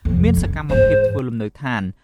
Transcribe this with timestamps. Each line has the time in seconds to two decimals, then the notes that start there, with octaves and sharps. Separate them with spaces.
0.05 F2 C3
0.37 C#3
0.70 E2 G#2 C5